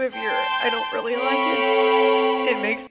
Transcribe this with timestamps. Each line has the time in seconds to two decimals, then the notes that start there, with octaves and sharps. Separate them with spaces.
0.13 G5 A5 C6 G6
1.13 C4 A4 C#5 F5 G5 B5